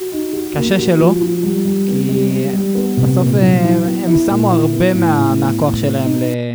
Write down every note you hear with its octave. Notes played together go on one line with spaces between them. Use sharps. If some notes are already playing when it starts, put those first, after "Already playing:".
Already playing: F#4
D#4
F#4
A#3
F#4
F3
F3
G3
G3
B3
G3
G3
G3
B3
C3
A#2
F#3
E4
B3
E4
A#2
E4
B3
A2
A2
B3
A2
B3
D#4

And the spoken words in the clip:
קשה שלא, כי בסוף אה, הם שמו הרבה מה, מהכוח שלהם ל,